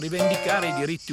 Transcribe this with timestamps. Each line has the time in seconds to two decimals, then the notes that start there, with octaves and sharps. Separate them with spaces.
0.19 F3 D5
0.34 C#5
0.49 F3 D#5
0.62 F5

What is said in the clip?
rivendicare i diritti